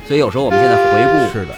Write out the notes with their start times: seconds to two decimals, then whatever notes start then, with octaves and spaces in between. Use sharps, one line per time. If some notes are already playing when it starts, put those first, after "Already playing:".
0.51 F4 G4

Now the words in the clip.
所以有时候我们现在回顾是的。